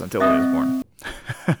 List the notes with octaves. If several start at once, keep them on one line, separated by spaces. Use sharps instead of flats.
C4 D#5 E5 D#6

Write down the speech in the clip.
until he was born.